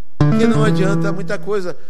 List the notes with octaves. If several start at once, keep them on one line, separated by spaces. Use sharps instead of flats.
D3
A3
A#3
D3
E3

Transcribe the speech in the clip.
que não adianta muita coisa.